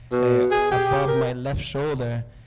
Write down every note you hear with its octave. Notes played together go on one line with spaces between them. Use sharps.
B2
G#4
G4
A#4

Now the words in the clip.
uh, above my left shoulder,